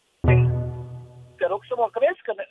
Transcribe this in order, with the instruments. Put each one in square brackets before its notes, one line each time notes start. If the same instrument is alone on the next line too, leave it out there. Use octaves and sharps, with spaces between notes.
[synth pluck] E2 B2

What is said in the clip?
te, te rog să mă crezi că